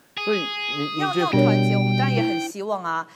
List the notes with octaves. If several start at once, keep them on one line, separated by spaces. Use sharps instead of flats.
G#4
B2 G3 D4 A#4 C#5 G5
E4 C5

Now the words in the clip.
所以你要要团结，我们当然也很希望啊。